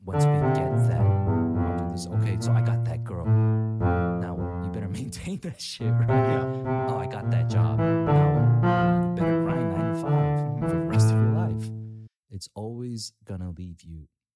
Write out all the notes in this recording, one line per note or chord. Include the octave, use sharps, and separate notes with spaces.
D3
C3
A#2
G2
E2
F2
A2
A#2
A2
F2
F2
A#2
C3
C3
A#2
A2
E3
D3
A#2
F3
E3
E3
E3
D3
E3
A2